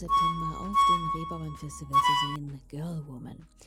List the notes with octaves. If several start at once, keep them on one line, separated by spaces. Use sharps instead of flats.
C#6
C#6
C#6
B5